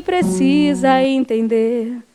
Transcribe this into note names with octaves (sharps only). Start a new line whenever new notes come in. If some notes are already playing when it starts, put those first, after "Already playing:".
F#3